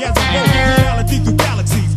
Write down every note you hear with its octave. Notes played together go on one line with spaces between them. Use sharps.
C4
F3
A#4
C#4
C4